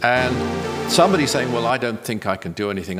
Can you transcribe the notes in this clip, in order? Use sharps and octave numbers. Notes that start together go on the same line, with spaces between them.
F2 D3 F3 A#3 G4
A4
E2 E3 A#3